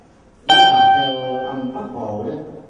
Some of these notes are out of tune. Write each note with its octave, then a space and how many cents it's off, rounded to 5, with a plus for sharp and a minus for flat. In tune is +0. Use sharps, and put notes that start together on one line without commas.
G5 -10